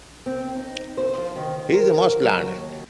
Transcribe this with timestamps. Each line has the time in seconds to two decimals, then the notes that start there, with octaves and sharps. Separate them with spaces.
0.26 C4
0.56 D#4
0.97 C5
1.18 F3
1.36 D#3
1.58 C5
1.74 A#4
2.22 F#3
2.54 D#2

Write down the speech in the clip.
He is the most learned.